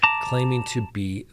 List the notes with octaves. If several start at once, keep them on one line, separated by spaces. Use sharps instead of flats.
A5 A#5 D6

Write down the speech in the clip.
claiming to be